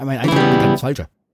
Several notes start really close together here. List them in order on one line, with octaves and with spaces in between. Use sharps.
E3 E4 C#3 G3 B3